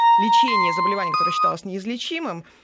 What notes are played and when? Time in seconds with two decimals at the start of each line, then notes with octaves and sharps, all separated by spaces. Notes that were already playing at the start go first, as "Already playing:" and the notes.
Already playing: A#5
0.48 C6
1.14 D#6